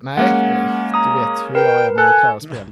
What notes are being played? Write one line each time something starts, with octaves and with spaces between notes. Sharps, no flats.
G#3 A#3 C#4 F#5
A#5 D#6
A#4 B4 G5
A4 G#5 F#6